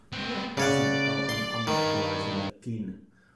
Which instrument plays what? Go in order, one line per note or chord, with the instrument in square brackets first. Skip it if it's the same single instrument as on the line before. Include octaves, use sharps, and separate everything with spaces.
[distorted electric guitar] C4 B4
[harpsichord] C#3 C#5 F#5 [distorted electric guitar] D5
[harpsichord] C6
[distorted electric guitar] G2 B4 [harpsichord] D#3